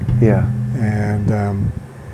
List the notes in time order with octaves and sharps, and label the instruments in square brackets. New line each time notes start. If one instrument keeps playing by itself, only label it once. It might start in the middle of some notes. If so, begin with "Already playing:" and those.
[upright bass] B2 G#3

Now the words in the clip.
Yeah. and um,